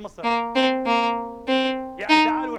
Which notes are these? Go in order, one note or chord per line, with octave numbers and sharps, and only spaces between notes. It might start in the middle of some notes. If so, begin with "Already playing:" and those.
A#3
C4
A#3
C4
D#4